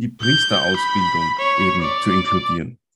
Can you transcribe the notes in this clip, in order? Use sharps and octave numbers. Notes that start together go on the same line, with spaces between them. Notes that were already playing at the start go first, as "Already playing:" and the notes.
G6
B5
C#5
D5